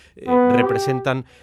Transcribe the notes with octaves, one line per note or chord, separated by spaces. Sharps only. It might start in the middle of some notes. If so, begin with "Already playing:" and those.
B3
G4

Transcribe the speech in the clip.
eh, representan